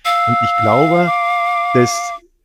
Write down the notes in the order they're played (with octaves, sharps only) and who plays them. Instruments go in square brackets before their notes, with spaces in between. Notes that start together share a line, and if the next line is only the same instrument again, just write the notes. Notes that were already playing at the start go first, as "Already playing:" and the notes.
[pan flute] F5 [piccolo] E6
[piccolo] D6